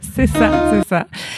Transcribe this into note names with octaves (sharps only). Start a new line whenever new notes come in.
D2 D3 F3 G#3
D#4
F4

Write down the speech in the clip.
C'est ça, c'est ça.